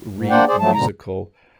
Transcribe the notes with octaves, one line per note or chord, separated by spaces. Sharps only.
G#2
A#3 D4 C5 D5 F#5 G5
G#4 C5 D5
F3 F#3 A3 A5
G#2 B2 D3 A#5